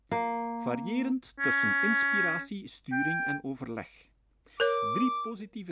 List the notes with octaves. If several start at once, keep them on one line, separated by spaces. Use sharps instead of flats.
A#3
C#4
G5
A#4 C#5 D6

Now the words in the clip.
Variërend tussen inspiratie, sturing en overleg. Drie positieve